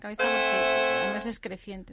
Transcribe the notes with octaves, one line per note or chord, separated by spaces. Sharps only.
A3 C4 C5 E5 F#5 G#5